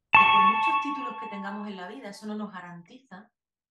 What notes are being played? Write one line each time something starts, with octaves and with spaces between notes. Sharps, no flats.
A5 C#6